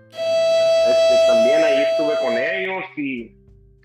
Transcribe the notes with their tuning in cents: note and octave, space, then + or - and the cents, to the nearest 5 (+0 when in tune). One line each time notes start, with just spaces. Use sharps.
E5 -5